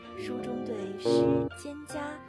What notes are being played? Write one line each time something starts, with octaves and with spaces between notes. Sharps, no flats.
G#2 F#4
A#2 C#3